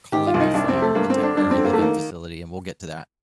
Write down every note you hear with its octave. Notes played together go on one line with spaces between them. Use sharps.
D#3 G4
F4
C2
D#4
C2 D4
C4
C3
A3
G2 A#3
C4
D3
D4
G2 D4
C4
D3
A#3
A3
D#3 A#3